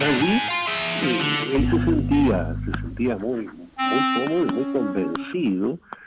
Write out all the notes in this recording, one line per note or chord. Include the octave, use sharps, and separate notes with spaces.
A2 D4
G#2 G#5
F5 C6
G#4 E5
F3
D3
G#1 B3
C4
C#4